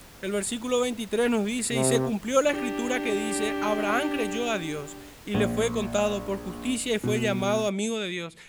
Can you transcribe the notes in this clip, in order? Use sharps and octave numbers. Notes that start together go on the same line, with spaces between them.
C3
D4 G4
A#1
B2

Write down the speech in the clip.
El versículo 23 nos dice, y se cumplió la escritura que dice, Abraham creyó a Dios y le fue contado por justicia y fue llamado amigo de Dios.